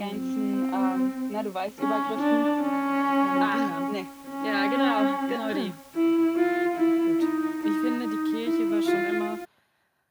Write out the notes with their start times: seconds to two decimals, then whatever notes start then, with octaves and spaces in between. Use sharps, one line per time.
0.12 C4
1.79 C#4
2.20 D4
2.62 C#4
4.29 C#4
5.95 E4
6.37 F4
6.78 E4
7.19 D#4
7.61 D#4
8.03 D#4
8.44 E4
8.86 F4